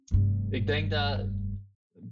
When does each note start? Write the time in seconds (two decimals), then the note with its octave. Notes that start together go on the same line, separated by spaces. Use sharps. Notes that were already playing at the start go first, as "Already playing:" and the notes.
0.11 F1 G2